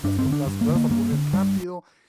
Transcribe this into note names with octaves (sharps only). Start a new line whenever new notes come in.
G2 D4
C4
D3
D4
G2
A#3
D3
A#3
G2 A#3
D3
G2 G3